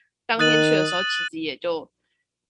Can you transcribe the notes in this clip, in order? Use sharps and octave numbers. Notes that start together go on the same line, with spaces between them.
D#3 D#6 F#6 A6 D#7 F#7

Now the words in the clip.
当天去的时候，其实也就